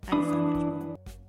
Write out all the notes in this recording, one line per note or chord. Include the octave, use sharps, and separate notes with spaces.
E3 D4 B5 D#6